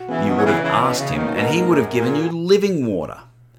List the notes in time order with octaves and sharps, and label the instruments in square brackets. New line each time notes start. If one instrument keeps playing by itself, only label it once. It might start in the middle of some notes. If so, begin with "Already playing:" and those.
Already playing: [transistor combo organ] F#4
[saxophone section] C#3 E3 [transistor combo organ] B3
[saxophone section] B2 D#3
[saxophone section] F#3 [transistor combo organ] E4
[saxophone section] C#3 E3
[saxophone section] C#3 E3 [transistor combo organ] C#4
[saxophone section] B2
[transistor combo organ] C#4
[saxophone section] C#3
[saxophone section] B2 D#3 [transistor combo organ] A#3
[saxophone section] B2
[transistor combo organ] A#4
[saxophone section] G#2
[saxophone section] F#2 [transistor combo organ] G#4
[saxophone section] A#2 [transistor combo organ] G#4